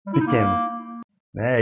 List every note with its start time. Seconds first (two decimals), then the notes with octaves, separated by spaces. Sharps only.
0.06 G3
0.13 E4
0.20 D#4
0.27 A#3